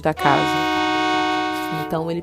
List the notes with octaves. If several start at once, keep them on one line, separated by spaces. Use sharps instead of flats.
D#4 F#4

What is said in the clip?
da casa. Então ele